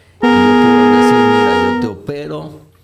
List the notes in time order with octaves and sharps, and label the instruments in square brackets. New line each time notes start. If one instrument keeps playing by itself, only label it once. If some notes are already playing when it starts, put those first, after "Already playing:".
[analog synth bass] B3 [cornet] G#4 [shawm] A#4